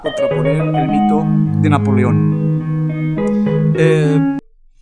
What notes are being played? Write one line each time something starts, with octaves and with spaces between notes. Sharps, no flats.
D#5
C#5
D#3 G#4 B4
A#4 C#5
D#4 B4 D#5
D#5 F#5
G#3 D#5 F#5
D#3
G#2
G#3
D#3
B3
D#3
D#4
G#3 G#4 B4
D#3 G#4 B4
D#3 F#4 A#4
C#4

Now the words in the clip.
contraponer el mito de Napoleón. Eh,